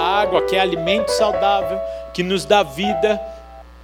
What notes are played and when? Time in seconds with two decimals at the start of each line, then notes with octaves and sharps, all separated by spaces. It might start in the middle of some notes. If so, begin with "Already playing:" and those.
Already playing: F#4 A4
0.13 D5
0.23 C#5
0.34 G4 B4
0.76 E5
0.87 D5
0.98 C#5
1.08 B4 D5
1.19 E5
1.27 F#5
1.33 C#5 E5
1.61 C#5 E5
2.83 F#5
2.89 E5 G5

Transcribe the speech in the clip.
água que é alimento saudável, que nos dá vida,